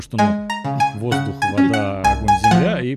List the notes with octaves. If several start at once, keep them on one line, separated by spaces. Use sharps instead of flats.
G#3 G#5
A#5
C#3
G#5
C#3 F#5
G#5
C#4
F#5
C2 G#5
G#5
G#5
F3 F#5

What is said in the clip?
что, ну, воздух, вода, огонь, земля, и